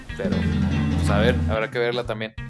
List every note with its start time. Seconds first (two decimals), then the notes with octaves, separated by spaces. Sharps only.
0.25 G3
0.31 E2 F3 A3
0.46 D3
0.52 G3 A#3
0.61 E2
0.71 D3 A3 C#4
0.90 E2 A#3
0.99 C#4
1.05 D3 G3 A#3
1.20 E2
1.35 D3